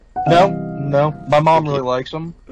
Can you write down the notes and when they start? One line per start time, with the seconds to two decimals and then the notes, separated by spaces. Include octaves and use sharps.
0.16 F#5
0.27 C3 E3 G3 D#5 F5